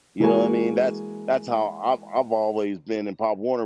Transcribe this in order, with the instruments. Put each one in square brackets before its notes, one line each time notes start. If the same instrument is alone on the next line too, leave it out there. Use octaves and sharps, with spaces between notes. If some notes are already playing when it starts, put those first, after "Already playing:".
[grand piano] E3 G#3 A#3 F#4 G#5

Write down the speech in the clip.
You know what I mean? That's that's how I've I've always been in Pop Warner.